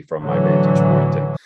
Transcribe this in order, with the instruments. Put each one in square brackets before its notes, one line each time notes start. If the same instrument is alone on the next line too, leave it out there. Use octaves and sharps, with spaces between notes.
[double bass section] A2 D3 E3 F#3